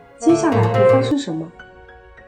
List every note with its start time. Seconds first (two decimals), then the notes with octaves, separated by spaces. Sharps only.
0.22 A#3
0.28 D3 A3
0.51 A2 A#3
0.63 A#2
0.74 C3 C4
0.89 A#2